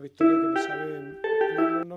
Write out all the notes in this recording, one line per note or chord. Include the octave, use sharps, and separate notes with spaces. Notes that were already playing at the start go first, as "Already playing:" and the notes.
E4
G4
A4
G4
E4